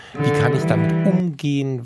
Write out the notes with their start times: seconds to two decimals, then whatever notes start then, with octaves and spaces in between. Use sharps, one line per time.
0.16 D3
0.55 E3 G3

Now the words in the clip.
Wie kann ich damit umgehen?